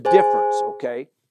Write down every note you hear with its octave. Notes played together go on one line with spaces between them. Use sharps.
G#4 C5 G#5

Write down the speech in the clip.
difference, okay?